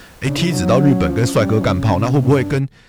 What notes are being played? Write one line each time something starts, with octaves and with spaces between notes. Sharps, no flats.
C#3 D4
E4
F#3 D4
D#4
D4
C#4
F3
G3 C#4
C#4
C#3
C3
G2 C#4
D4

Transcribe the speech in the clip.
哎，梯子到日本跟帅哥干炮，那会不会跟